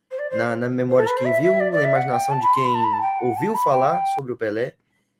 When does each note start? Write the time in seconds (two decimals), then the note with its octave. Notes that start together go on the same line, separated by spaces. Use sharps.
0.11 C5
0.18 D5
0.30 C5
0.89 C5
0.97 A4
1.07 B4
1.16 C5
1.25 E5
1.42 E5
1.60 D5
1.72 D5
1.84 E5
1.95 F#5
2.12 G5
2.30 A5
2.42 B5
2.54 C6
2.66 B5
2.74 A5
2.83 B5
2.93 A5
3.01 G5
3.18 F#5
3.37 A5
3.54 B5
3.71 G5
3.89 G5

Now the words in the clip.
na, na memória de quem viu, na imaginação de quem ouviu falar sobre o Pelé.